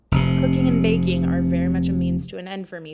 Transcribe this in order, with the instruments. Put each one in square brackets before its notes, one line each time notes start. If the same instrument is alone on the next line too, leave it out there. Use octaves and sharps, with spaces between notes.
[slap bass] F1 C3